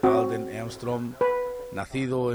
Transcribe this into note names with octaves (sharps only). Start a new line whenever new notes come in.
C4 F#4
B4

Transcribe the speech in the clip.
Alden Armstrong, nacido